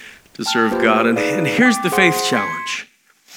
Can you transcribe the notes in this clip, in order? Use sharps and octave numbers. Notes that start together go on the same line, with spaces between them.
G5 A5 F6
A#3 F4 G4 B4 C5
D#4 G#4 B4 D5 F5
G5 D6
G#4 C5 F#5 C6
C6 G#6 B6 C#7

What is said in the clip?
to serve God. And, and here's the faith challenge